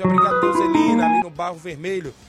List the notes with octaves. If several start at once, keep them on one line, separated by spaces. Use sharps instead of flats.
F#3
D#6
B4
F4
E4
D#4
A#3
G#5